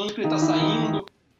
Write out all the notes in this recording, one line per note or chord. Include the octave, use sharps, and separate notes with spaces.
D#3 D#4
E3 E4
D#3 D#4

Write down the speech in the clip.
Onde que ele está saindo?